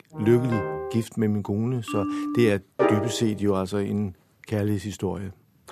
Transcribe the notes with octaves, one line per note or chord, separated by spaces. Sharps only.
D2 D#3
G4 C5
D4
D#4 E4 G4 G#4 A#4 D5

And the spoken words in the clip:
lykkelig gift med min kone, så det er dybest set jo altså en kærlighedshistorie.